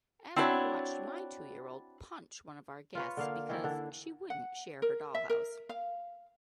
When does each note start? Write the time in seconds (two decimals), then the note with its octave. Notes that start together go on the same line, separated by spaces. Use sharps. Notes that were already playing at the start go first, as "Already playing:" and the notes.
0.36 C4 D4 E4 F#4 B4 C#5
2.95 F4 B4 C#5
3.17 D3 A#3 F5
3.49 D#3 E3 E4
3.64 D3 D4
4.30 F#5
4.82 A#4
5.15 E5
5.30 A#4
5.69 F5